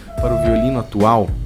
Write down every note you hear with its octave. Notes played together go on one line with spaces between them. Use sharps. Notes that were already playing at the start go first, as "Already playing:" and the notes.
E5